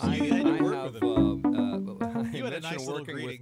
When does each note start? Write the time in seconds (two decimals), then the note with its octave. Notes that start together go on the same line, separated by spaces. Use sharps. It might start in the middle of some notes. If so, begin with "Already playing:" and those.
0.03 F#2 E3 G3 A#3 C#4
0.20 D4
0.31 A#3 C#4
0.40 D4
0.46 C#4 E4
0.60 D4 F#4
1.02 D4 F#4
1.16 C#2 C#3 G3 C#4 E4
1.44 B3 D4
1.58 B3 D4
1.73 G3
2.01 A#3
2.15 A#3